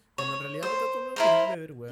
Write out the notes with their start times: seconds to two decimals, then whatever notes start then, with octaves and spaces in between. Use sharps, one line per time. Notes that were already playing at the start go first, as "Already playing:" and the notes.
0.18 C#5
0.63 C5
1.16 E4 A#4 C5